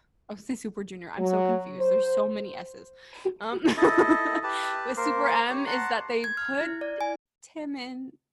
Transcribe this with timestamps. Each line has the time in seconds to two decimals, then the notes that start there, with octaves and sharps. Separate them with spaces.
1.18 F#3
1.79 C5
3.77 E4 A4 D#5
4.43 G4 B4 A5
4.97 A#3 A#4 C5
5.50 G4 C#5
5.67 F#5 A5 A#5 C6
6.24 G#6
6.37 F6
6.61 E4
6.81 D5
7.01 G#5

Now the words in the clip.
I was say Super Junior. I'm so confused. There's so many S's. Um, with Super M is that they put Taemin